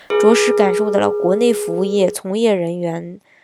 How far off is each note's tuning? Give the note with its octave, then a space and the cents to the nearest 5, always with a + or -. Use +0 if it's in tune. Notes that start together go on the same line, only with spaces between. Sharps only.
G#4 +0 B4 -45